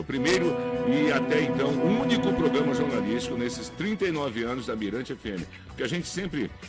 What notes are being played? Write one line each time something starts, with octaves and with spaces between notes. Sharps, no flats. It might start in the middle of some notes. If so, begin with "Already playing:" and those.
C3 E3 B3
B3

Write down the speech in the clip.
O primeiro e até então único programa jornalístico nesses 39 anos da Mirante FM. Porque a gente sempre,